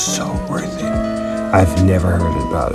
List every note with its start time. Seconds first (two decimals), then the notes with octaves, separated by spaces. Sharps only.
0.07 D3 F#3 D#5
0.49 F1
0.82 A2 A3 E5
2.19 E2 D#5 B5